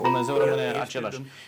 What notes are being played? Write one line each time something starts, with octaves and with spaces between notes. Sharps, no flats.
F4 A#5
A4 C5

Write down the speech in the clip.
Dumnezeu rămâne este același.